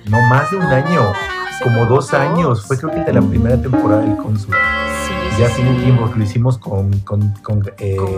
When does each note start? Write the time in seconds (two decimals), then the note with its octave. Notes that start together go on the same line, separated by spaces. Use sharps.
0.13 A5
0.37 D#5
0.60 G#5
0.85 D5
1.13 G4
1.29 F#4
1.46 G5
2.08 D4
2.87 E4 D#5 G5
3.08 G2 G3 A3 C4
3.32 D#2 G#2 A#3
3.73 C#4 D#4 D#5 G#5
4.52 D2 C5 C#5 G5 E6 F6 B6
5.54 B2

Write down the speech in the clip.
No más de un No, año, como, dos, años. Fue creo que el de la primera temporada del cónsul. Sí, ya sí, tiene tiempo, porque lo hicimos con, con, con, eh,